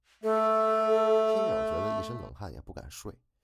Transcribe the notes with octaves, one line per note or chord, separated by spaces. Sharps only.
A3 A4